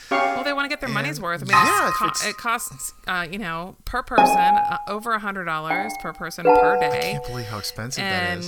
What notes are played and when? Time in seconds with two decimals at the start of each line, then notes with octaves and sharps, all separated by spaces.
0.11 C#4 G4 F5 C#6
1.53 C6 D#6 E6 A#6 D#7
4.18 G#5
5.70 G5
6.45 B4 F#5 A5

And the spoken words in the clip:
Well, they want to get their money's worth. I mean, yeah, it's co- it costs, uh, you know, per person uh, over a hundred dollars per person per I day. can't believe how expensive that is.